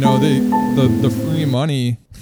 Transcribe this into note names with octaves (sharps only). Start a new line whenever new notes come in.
G#3 A5
B3
B3
B3 A5
B3
A2
C4
C4
D3